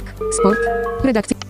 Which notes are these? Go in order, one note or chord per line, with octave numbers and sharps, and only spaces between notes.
A4
A#4
G#6
F5
C#6